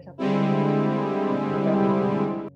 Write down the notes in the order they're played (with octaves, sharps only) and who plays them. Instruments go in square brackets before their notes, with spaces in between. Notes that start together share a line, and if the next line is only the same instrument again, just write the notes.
[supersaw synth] D3 G3 G#3 C4 E4